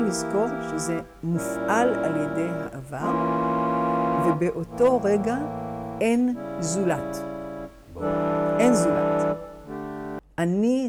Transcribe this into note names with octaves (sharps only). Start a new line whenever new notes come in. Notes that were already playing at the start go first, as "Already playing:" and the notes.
Already playing: E3 A#3 E4 G4 A#4
A#2 G3 C#4 E4 A#4
E3 A#3 C#4 F4
A2 E3 A#3
C#3 G3 C#4 E4
E3 G3 D4 A4
D3 A3 D4 G4